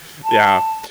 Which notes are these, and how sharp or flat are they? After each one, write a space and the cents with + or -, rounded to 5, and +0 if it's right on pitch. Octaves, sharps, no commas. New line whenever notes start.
A5 +10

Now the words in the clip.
Ja,